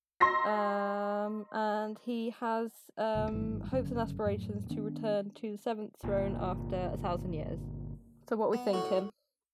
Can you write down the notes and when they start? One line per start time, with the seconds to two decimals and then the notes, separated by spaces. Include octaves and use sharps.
0.20 D#5 A#5 C6 E6 A#6 C7
3.15 E1 D2 A#2
3.32 G#1 G2 E3
3.72 G1 F#2 C#3
4.26 F#2 A2
4.70 D#3 B3 D4
6.04 G1 A#2
8.53 B3
8.73 A2 F#4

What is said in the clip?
Um, and he has um, hopes and aspirations to return to the seventh throne after a thousand years. So, what are we thinking?